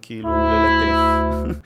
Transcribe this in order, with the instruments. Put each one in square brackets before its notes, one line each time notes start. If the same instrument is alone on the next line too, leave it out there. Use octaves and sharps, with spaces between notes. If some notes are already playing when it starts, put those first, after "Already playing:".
[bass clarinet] D2 [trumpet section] E4